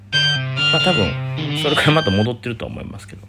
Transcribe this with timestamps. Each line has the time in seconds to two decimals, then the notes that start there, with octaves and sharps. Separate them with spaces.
0.14 D3 G6
0.36 C3
0.58 D3 F6
0.80 D3
1.02 C3
1.38 D#3
1.45 D3
1.57 D#3
1.68 F3
1.79 G3
1.90 G6